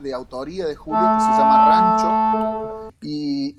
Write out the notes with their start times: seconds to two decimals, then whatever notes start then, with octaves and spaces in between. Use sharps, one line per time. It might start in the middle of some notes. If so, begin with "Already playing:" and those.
0.92 A3 A4